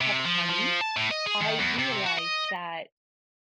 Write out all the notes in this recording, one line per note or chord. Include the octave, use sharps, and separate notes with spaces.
C3
F3
F3
A5
A2
D#5
G#4
D#3
E2
C3
F#4
D#5